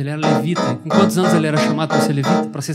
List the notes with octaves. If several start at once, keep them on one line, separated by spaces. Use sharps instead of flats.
E2 D#3 F#3 A3 E4
G#2 F#3 B3 E4
A1 G#2 F#3 A3 C#4
A1 A2 G#3 C#4
B2 A3 D#4
E2 D#3 A3 C#4
D#3 F#3 A3 E4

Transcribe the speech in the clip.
ele era levita. E com quantos anos ele era chamado para ser levita, para ser